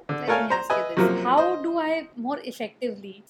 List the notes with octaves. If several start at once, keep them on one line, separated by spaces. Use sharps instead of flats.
D3
A3 A4 A#4 C#5 F5 G#5
C5 A#5
B4 D#5 E5 G#5
F#2 C3 F3 F#3 A#3
C5 D#5